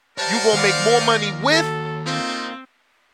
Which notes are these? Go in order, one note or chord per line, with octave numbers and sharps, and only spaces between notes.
G3 A#4 C5 C#5 E5 F#5 A5
D#2 D5 F5
F#3 A4
A#2 C4 D4 D#4 F4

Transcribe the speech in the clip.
you gonna make more money with